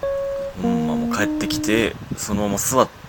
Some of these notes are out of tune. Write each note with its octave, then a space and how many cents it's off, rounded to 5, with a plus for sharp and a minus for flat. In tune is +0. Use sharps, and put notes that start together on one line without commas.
C#5 -5
A#3 +15
D#4 -35